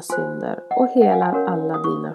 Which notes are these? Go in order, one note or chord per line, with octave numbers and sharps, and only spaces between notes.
F4 C5 G#5 C6
D#5 F#5
D#5 F#5
F5 G#5
G#5 C6
C#4 F#4 A#4 C#5
D#6
C#6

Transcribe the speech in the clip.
synder och helar alla dina